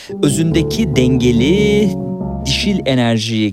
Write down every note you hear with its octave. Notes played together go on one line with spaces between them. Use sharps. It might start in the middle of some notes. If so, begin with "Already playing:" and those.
G3
A2
D2
D2
D2
D2
F#3
C#3
F#3
F#3
C#2
C#2
C#2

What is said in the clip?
Özündeki dengeli dişil enerjiyi